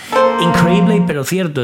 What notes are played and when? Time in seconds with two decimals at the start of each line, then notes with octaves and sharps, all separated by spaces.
0.12 A#3 A4 C5
0.55 F3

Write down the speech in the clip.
Increíble pero cierto.